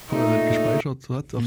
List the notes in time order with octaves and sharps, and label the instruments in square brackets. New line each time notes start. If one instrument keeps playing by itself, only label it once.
[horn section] A#2 A3 D#4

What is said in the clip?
gespeichert hat auf mhm.